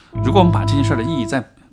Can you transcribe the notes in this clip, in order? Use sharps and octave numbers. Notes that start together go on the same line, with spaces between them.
A1 G#2 E4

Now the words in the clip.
如果我们把这件事儿的意义再